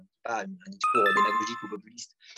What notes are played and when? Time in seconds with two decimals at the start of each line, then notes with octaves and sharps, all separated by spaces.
0.84 D#6
0.95 E6
1.06 A6
1.17 C6